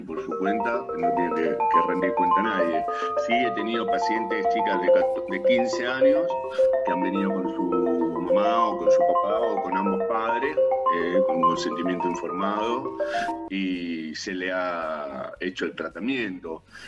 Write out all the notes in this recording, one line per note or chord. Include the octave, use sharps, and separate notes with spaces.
G4
A#4
F5
A#5
G4
A#4
F5
A#5
A#4
D5
A5
C6
A#4
D5
A5
C6
A4
D5
F5
A4
A4
D5
F5
A4
F4
A#4
F5
A5
F4
A#4
F5
A5
F4
C5
G5
F4
F4
C5
G5
F4
G4
C5
E5
A#5
G4
C5
E5
A#5
E4
A#4
E5
E4
E4
A#4
E5
E4
F4
C5
F5
C6
F4
C5
F5
C6
A#4
E5
G5
A#5
A#4
E5
G5
A#5
G4
C5
G5
C6
G4
C5
G5
C6
F4
A4
E5
A#5
F4
A4
E5
A#5
E4
G4
D5
F5
E4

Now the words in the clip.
por su cuenta, no tiene que, rendir cuenta a nadie. Sí, he tenido pacientes, chicas de, de 15 años, que han venido con su mamá o con su papá o con ambos padres, eh, con un consentimiento informado, y se le ha hecho el tratamiento.